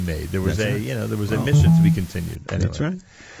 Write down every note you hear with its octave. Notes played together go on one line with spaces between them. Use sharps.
D3
F2
E3